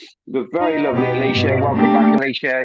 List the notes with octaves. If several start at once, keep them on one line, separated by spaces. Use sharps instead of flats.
D#4
B2 B3 G4
G2 B2
A3 A#3 D4 G4